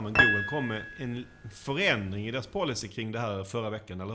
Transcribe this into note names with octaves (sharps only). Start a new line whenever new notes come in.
G#6 E7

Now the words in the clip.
Men Google kom med en förändring i deras policy kring det här förra veckan, eller